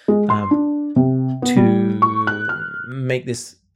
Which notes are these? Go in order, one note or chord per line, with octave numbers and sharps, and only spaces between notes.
G#3
C6
D4
C3
B3
G3
C#6
F#6
F6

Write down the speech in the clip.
um, to make this